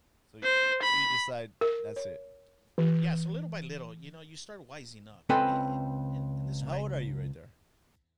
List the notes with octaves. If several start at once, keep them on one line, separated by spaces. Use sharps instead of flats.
C5
B5
A#4
C#5
E3
C#2 C4 A4 B4 D#5 G#5